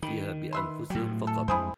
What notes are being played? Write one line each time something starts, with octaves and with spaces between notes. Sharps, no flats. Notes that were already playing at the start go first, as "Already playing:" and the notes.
D#3 G3
B4 E5 C6
A2 F#3 G4
A4
F2 G#3 E4 G#4 C5